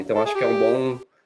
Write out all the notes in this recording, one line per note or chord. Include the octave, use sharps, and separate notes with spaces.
A4
G#4
G4